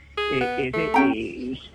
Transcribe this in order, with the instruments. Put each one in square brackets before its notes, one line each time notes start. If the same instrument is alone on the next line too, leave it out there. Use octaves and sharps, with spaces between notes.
[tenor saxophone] G#4
B3
A3
[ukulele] C#4 G5 A#5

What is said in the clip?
eh, ese eh,